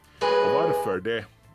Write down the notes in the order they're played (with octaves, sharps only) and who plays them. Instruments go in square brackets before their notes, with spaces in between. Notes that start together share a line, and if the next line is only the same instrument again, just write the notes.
[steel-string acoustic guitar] F#2 A2 F#3 G#3 B4 G#5